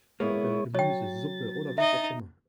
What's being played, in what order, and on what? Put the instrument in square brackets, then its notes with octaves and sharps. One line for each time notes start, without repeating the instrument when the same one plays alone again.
[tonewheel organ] G#3 C#5 [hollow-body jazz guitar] A#3 B3 E4
[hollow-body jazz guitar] F#3 [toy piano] C#5 G5 [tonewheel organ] A6
[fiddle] D#4 D#5 [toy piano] E5